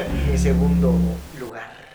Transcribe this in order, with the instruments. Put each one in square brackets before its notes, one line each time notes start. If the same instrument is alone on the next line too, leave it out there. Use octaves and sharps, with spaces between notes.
[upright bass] C#2 F3